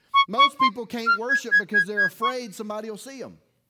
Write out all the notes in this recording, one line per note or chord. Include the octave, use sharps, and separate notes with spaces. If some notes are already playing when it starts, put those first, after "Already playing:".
C#6
C#6
C6
F6
G#6
G#6
G#6
G#6
C#6